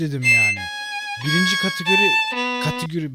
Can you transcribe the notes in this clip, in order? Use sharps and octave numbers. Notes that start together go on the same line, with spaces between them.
C7 E7
G#5
C#6 G#6
A5
B3